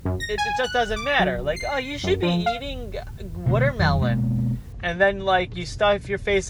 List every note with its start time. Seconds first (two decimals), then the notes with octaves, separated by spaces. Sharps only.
0.05 F#2
0.20 A#6
0.38 G#5
0.63 F#6
0.96 D6
1.19 F#3
1.56 C7
2.04 F#2
2.22 F3
2.46 F5
3.46 B2 D3 G#3
3.79 F2 D#3 F3 F#3
4.01 B2 G#3 A#3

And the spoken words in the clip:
it, it just doesn't matter. Like, oh, you should be eating watermelon. And then, like, you stuff your face.